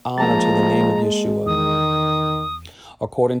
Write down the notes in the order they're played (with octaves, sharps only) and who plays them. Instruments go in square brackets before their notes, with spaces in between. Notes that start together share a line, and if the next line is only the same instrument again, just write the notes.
[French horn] F3 [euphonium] G#3 [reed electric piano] A#3 A5 A6 [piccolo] A#5
[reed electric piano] E2 [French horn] D#3 [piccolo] D#6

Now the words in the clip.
honor to the name of Yeshua. According